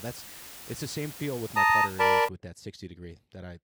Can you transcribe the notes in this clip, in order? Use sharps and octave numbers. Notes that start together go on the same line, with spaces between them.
A5 A#5 D#6
A#4 D5 A5 B5